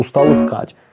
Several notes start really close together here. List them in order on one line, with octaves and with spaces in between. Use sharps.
F#4 C#5 A#3 D#4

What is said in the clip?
устал искать.